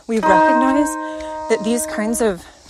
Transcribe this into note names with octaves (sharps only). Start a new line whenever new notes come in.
D#4 C5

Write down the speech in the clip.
We recognize that these kinds of